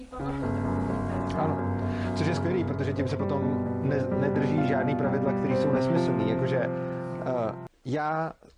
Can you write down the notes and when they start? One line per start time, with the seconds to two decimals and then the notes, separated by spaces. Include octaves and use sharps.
0.20 C#3
0.42 G1
0.65 F#2
0.89 G1
1.11 F#2
1.34 F#2
1.58 G1
1.82 G1
2.04 F#2
2.27 C#3
2.51 G1
2.73 G1
2.96 C4
3.20 G3
3.42 B2
3.66 B2
3.89 C4
4.11 G3
4.34 B2
4.58 F4
4.80 B2
5.04 G3
5.27 G3
5.51 C4
5.73 C3
5.96 F3
6.20 F3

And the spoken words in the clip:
Ano. Což je skvělý, protože tím se potom ne, nedrží žádný pravidla, které jsou nesmyslný. Jakože uh, já